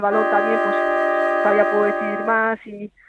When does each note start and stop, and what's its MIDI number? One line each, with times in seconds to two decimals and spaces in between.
0.11 2.34 62
0.11 2.34 65
0.11 2.34 67
0.11 2.34 68
0.11 2.34 75